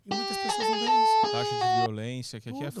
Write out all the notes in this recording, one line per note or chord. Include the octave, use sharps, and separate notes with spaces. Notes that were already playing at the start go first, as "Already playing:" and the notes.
G4
G#4
A4
G#4
A4
G#4
F#4